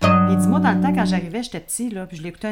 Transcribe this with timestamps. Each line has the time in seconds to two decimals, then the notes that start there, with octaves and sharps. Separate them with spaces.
0.01 G2 F#3 D#5